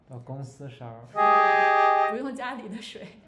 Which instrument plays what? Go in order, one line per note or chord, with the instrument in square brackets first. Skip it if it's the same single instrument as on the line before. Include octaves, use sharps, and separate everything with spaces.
[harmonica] G4 G#4 D#5